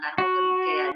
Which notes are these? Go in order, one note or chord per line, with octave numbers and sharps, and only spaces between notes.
F#4